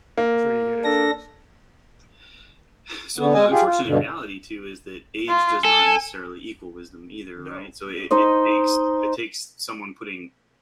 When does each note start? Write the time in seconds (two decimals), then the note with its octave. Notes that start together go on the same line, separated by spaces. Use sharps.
0.18 A#3
0.84 D4 A4 A#6
3.18 D3 B3
3.35 G#3 D#5 G#5
3.51 F4 G4 G#4
3.65 F4
3.86 G2 B2 D3
5.29 F4
5.65 A4 G#5
8.11 D#4 C5 D#5